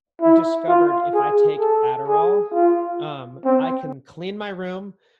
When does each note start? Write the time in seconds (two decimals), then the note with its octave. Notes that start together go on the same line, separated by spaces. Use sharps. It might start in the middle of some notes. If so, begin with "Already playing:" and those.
0.21 E4
0.68 F4
1.14 G#4
1.60 A4
2.07 G#4
2.53 F4
3.45 C4